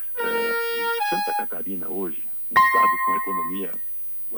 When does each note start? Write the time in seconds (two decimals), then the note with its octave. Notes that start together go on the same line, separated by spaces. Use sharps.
0.18 A#4
0.99 G#5
2.56 C6 A#6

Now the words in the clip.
uh, Santa Catarina hoje, um estado com economia